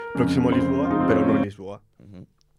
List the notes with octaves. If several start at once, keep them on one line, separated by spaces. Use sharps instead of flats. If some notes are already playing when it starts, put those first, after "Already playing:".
Already playing: A#4
F2 C#3 G#3
F2 C#3 G#3 C5
F4
F2 C#3 G#3 D#4
C4
C#4
C#3 G#3 C4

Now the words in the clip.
próximo a Lisboa, pero no en Lisboa.